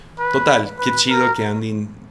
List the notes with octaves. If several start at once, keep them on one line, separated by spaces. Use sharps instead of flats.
B4
B4
A#4